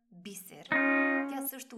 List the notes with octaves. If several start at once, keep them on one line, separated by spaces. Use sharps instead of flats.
C#4 D#4 F4